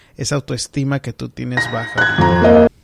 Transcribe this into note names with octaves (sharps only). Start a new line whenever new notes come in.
A#6
F#6 G#6
F2 A#5
A#3 A#4 D#5 F5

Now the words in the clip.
esa autoestima que tú tienes baja ahorita.